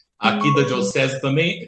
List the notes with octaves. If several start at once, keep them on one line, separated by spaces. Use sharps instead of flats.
G#3
C#6
B4
G3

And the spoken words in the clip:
aqui da diocese também.